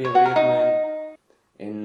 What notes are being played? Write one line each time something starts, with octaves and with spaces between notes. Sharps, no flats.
C#5
F#4
A#4
D#4